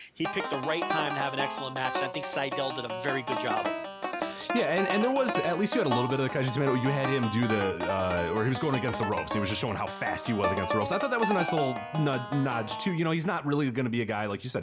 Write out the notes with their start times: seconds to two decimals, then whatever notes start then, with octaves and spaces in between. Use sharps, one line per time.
0.25 G#3 G4
0.40 A#4
0.44 C4
0.53 G#4
0.63 E3
0.82 G#3 F#4
0.90 G4
0.99 D#4 F#4
1.06 G#4
1.10 G4
1.20 C4
1.39 A3 G#4
1.57 C4
1.76 C4
1.85 G4
1.95 F#3 F#4
2.14 F#3
2.23 G4
2.33 F#3
2.51 F#3 F#4
2.70 D#3
2.90 F#3
3.08 D#3 F4
3.27 A3 E4
3.36 D#4
3.46 D#3 F#4
3.57 F4
3.65 D#4 E4
3.84 G3
4.02 C4 F#4
4.13 F4
4.22 G3 E4
4.40 D#4
4.50 F4
4.59 D#3
4.78 F#3 G4
4.90 F#4
4.96 F#3 G4
5.16 F#3
5.29 F4
5.35 F#3 F#4
5.53 B3
5.72 D#4
5.91 D4 F#4
6.10 B3
6.29 G#3
6.48 G#3
6.67 D4
6.85 G#3
7.04 D#4 G4
7.23 C4
7.42 G3
7.50 G4
7.61 D#4 G#4
7.80 D#4 A#4
7.89 A4
7.99 G3
8.10 A#4
8.17 D4 B4
8.37 B3
8.55 B3
8.74 G#3 B4
8.88 A#4
8.93 G#3
9.03 A4
9.12 G#3
9.17 C5
9.31 D#4 C#5
9.49 D#4
9.68 G3
9.87 G3
10.06 D#4
10.25 A#3
10.44 A3 D5
10.57 C#5
10.63 A3
10.70 D5
10.81 C#4
10.92 D5
11.00 E3 D#5
11.19 A3 A5
11.31 G#5
11.38 E3 G5
11.48 F#5
11.57 D#3 F5
11.76 B3
11.95 G#3
12.13 G#3
12.32 B3
12.52 D#3
12.71 A3